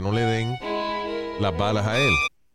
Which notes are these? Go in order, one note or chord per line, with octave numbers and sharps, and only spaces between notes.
F#5
G#3 E4
A#4
B3
D6 D#6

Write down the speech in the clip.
no le den las balas a él.